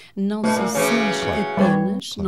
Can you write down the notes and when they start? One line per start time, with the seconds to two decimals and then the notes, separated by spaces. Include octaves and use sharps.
0.44 B2 A3
0.56 A#2
0.75 C#3 E3 F#3
1.57 G3 B4 C#5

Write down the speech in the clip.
não se cinge claro. apenas, claro.